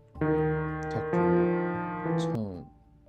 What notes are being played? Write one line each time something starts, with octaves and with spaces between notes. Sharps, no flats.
D#3
F3
E3